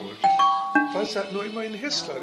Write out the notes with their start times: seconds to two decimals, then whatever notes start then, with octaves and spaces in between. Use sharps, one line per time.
0.24 G5
0.39 C#6
0.75 D4